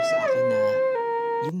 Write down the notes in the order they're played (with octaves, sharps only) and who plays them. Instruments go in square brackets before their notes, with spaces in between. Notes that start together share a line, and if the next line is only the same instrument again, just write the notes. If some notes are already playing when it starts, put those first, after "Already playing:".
Already playing: [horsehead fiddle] E5
C5
A#4